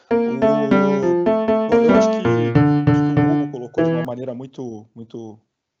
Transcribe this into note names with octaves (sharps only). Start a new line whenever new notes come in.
A#3
A3
G3
F3
A3
A3
A#3
G3
A3
A#2
D3
D3
D3
E3